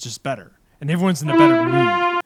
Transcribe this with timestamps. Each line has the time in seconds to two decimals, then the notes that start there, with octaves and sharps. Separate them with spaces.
1.30 E4
1.69 F4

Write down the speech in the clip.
just better, and everyone's in a better mood.